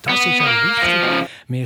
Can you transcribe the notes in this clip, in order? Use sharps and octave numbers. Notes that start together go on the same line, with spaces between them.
B3
B3
A#3
F3
B2
C#3